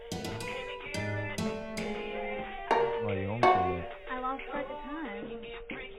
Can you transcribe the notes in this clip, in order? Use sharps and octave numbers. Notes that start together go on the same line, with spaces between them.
B3
A2
B4
G#2
A3
G#3
A#4
F#4